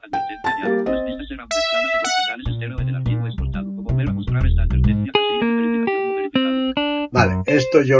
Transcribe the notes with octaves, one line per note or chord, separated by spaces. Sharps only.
G5
A5 A6
G3 A#3 G4
C4 D#5
E5
F#5
A#2
C3
A#2
C2
G3
C3
G2
B2
D#1
B1
G#2
G#4
A#3
G4
C4
D4
F#2
C5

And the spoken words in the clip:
Advertencia. Diálogo. Las pistas serán mezcladas en dos canales estéreo archivo exportado. No volver a mostrar esta advertencia. Casilla de verificación no verificado. Vale, esto yo